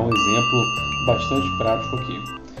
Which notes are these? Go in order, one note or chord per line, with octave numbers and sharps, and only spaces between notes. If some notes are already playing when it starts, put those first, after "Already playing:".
D6 F7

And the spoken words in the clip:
um exemplo bastante prático aqui.